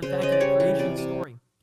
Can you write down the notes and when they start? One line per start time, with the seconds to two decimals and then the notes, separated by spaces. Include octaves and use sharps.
0.02 C#3 C5
0.22 C#3 D#5
0.32 D5
0.40 G3 C#5
0.60 E3
0.79 C3 D5
0.98 C3